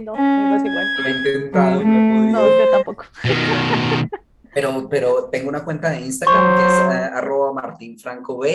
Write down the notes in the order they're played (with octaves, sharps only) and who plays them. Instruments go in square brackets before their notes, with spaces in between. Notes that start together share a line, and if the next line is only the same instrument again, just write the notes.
[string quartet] C#4
G#6
F#3
A3
C5
[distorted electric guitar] B2 D#3
[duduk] F#3 [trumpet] C5 [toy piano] C#6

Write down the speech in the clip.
¿no? Me pasa igual. Lo he intentado y no he podido. No, yo tampoco. Eh, pero, pero tengo una cuenta de Instagram que es uh, arroba